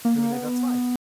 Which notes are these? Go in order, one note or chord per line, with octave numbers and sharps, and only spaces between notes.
A#3
A#3
B3